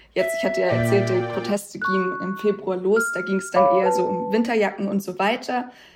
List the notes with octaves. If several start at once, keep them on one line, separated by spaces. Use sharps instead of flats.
E5
A#2 D5 G5
C#6 F#6
F6
C#5 F5 B5 D6
B4 A5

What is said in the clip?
Jetzt, ich hatte ja erzählt, die Proteste gingen im Februar los. Da ging es dann eher so um Winterjacken und so weiter.